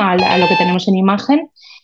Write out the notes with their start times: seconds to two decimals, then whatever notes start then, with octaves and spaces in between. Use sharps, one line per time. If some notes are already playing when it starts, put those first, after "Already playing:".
0.19 G#5
0.31 C5
0.42 A5